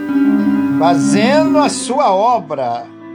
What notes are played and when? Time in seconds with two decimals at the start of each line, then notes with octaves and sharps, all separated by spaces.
0.09 C#4
0.24 G#3
0.40 C#4
0.55 C#4
0.70 C#3
0.85 C#4
1.01 G#3
1.15 C#3
1.30 C#4
1.46 F#4
1.61 F#4